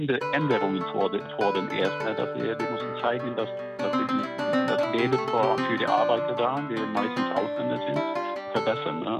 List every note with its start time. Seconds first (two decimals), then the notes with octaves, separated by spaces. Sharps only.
0.21 D3 B4
0.41 F3
0.51 A4
0.61 D3
0.81 A3
1.00 A3
1.20 D3
1.40 D3 B4
1.55 A4
1.60 D3
1.70 A4
1.80 D3 B4
2.00 G3 A4
2.20 D3
2.40 D3
2.59 G3 A4
2.80 B2
2.99 G3
3.19 B2
3.39 G3
3.59 B2
3.79 B2 D4
3.93 C4
3.98 B2
4.09 C4
4.19 G3 E4
4.38 B2 D4
4.53 B2 C4
4.68 D4
4.78 B2 D4
4.83 E4
4.98 C3 G4
5.13 A4
5.18 A3
5.28 A4
5.37 C3
5.43 G4
5.58 F3 C4
5.77 F3
5.87 D4
5.97 F3
6.17 D3
6.37 A3
6.57 D3
6.76 F3 C4
6.96 F3 B3
7.16 F3 C4
7.36 A2 D4
7.56 A2
7.76 G3
7.96 G3 E4
8.15 G3 F4
8.36 G3 G4
8.55 D3 A4
8.76 D3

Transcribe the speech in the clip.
Änderungen vor, de, vor den erst, ne? dass wir, die müssen zeigen, dass, dass die, das Leben für, für die Arbeiter da, die meistens Ausländer sind, verbessern ne?